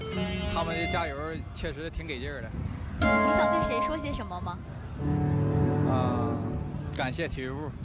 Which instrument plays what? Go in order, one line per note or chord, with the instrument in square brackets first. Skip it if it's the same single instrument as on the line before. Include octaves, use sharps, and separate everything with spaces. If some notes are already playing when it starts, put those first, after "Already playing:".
[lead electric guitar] A4
[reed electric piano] F#3 F#4 [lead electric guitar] G#4 D#5
[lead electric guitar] F5
[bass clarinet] G#3 [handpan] A3 C#4 D#4 [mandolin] F5 [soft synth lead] C6
[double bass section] G#1 E2 D3 F#3